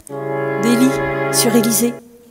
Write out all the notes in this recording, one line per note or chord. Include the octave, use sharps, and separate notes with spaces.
C#3 G3 C#4 E4 F4 G#4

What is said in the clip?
d'Élie sur Élisée.